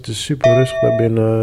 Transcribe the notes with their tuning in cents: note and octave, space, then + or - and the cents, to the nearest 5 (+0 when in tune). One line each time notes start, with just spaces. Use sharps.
E5 -5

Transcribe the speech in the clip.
Het is super rustig daarbinnen.